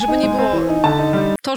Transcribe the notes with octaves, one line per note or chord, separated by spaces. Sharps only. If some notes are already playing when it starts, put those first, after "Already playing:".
Already playing: G#5
D#4
G#3
C4
E3
D#4
D3 A5
D#4
G3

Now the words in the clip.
żeby nie było, to,